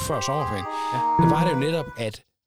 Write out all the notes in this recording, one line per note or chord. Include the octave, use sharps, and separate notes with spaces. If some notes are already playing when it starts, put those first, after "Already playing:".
Already playing: C5
G4
G#4
D#4
A#3
E3 B4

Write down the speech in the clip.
før sommerferien, Ja. der var det jo netop, at,